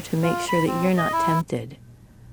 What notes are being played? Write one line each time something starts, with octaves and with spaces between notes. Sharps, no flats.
F4
B5
C4
D#5
E4